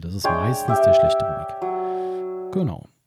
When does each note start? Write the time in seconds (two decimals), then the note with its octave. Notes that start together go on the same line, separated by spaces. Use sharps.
0.24 G#3 D4 C#5 G5
0.68 G4 E5 G5
1.62 F#3